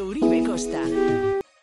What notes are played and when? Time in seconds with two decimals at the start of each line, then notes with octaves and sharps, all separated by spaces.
0.22 B3 E4 G#4
0.93 G4